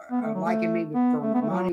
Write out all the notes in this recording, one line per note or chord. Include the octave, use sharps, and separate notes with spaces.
B3
A3
F#3
A3
B3
A3
B3
A3
F#3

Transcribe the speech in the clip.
uh, liking me for my money?